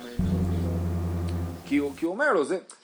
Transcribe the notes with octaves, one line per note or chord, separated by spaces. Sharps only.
F2 E3 F#3